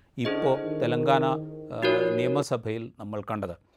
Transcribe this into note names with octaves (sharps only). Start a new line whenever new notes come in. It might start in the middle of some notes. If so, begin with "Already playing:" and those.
D3 C#4 E4 G#4 C5 D#5
D#3
F3 D#4 F#4 A#4 C#5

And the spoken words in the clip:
ഇപ്പോൾ തെലങ്കാന നിയമസഭയിൽ നമ്മൾ കണ്ടത്.